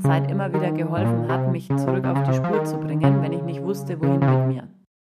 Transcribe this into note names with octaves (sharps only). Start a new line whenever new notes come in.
C#3
D#3
G#2
A#2
C3
C#3
C3
C3
C#3
C3
F3
D#3
C#3
C#3
C#3
C3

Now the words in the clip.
Zeit immer wieder geholfen hat, mich zurück auf die Spur zu bringen, wenn ich nicht wusste, wohin mit mir.